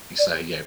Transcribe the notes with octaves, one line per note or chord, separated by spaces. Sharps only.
D5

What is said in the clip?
So, yeah,